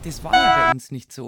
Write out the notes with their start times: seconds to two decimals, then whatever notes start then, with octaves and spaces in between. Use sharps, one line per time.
0.33 E4 F#5